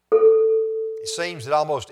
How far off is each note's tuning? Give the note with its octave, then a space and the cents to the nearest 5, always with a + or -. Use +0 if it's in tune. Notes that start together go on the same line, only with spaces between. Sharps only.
A4 +10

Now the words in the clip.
It seems that almost